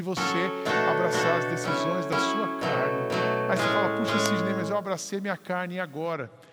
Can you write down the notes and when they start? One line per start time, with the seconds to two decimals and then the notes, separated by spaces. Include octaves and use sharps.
0.17 F#3 C#4 F#4 A4
0.65 B2 A3 D4 F#4 A4
1.13 B2 A3 D4 F#4 A4
1.64 F#3 C#4 E4
2.12 F#3 C#4 E4
2.61 B2 F#3 A3
3.10 B2 F#3 A3
3.56 A2 G#3 C#4 G#4
4.08 A2 G#3 C#4 G#4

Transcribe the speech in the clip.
você abraçar as decisões da sua carne, aí você fala, puxa, Sidney, mas eu abracei minha carne e agora?